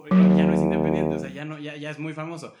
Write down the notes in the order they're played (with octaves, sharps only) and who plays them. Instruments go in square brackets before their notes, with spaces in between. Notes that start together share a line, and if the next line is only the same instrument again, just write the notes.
[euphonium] D#2 [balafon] F#3